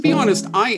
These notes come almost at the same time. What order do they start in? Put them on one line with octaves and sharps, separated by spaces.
E3 C#4 G#3